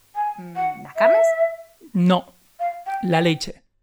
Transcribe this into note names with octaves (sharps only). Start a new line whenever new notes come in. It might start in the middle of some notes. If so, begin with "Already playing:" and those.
G#5
F#5
E5
F5
G5
G5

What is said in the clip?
Mm, ¿Las carnes? No, la leche.